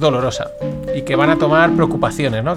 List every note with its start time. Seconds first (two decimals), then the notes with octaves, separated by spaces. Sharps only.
0.08 C5
0.35 D5
0.61 D3 G3 A#3 D4 C5
0.88 C5
1.14 E4
1.27 D4
1.40 F4
1.53 E4
1.66 E3 G3 A#3 E4